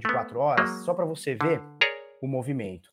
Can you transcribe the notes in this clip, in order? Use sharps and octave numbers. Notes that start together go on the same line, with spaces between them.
A3 B3
F#3 G#3 A#3
D3
G#4 A#4 C#5 D5 A#5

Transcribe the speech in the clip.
de 4 horas, só para você ver o movimento,